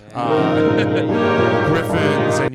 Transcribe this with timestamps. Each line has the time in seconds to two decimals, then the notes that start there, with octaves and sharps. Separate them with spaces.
0.15 C#3
0.23 C3 D#3 C4 D#4 A#4
0.37 C#3 F3
0.51 G#2 C3
0.66 G2 A#2
0.80 A#2
0.87 G#2
1.09 G2 A#3 D#4 G4 A#4 C#5
1.23 G#2
1.38 G2 A#2
1.51 G2
1.73 G2
1.89 G2
1.94 G#2 D#3 G#3 D#4 G4
2.16 G2 A#2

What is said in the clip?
Uh, Yeah, yeah, you know it. You know Griffins and